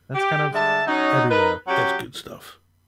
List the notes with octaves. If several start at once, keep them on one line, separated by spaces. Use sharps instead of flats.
G4
D3 G3 G#3 E5 A5
F#3 C#4 D#4
D#4 A#4 B4
F#3 C#4 F#4 G4